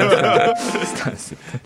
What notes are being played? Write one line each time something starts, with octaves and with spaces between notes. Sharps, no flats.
F5
F#3 G#3 C4 E4 F4 A4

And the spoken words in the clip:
スタンス。